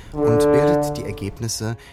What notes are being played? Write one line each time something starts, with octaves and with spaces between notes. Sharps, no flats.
D3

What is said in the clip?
und bildet die Ergebnisse